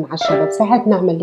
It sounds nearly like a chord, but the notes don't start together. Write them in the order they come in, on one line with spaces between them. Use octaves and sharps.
F5 E5 D5 G4